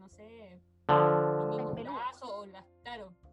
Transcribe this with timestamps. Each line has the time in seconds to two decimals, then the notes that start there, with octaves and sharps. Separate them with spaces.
0.89 D3 F3